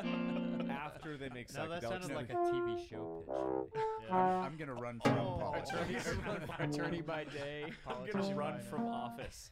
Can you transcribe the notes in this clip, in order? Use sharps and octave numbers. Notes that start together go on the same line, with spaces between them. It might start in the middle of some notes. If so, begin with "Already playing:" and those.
F3 A#3 C4 D4 F4
F4
E2
C2
A4
F#3
A2 C3 E3 A#3 C#4 G#4
G5
D3
G3
A#3